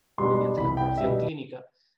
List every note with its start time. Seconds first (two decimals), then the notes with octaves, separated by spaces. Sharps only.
0.18 B2 G3 B3 D4 C6
0.57 C2 B5
0.77 G5
0.97 B2 G3 B3 D4 E5